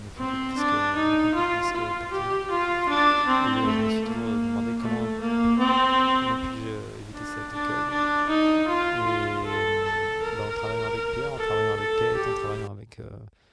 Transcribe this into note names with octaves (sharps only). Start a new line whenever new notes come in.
C4
D4
D#4
F4
F4
G4
F4
D4
C4
A3
A#3
A3
A#3
C4
D4
D4
D4
D#4
F4
F4
A4
A4
A#4
A4
A4
G4